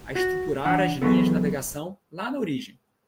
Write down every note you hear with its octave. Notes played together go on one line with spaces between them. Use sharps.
F#4
E3 D4 F#5
E3 F#3 G#3 B3 A4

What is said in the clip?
A estruturar as linhas de navegação lá na origem.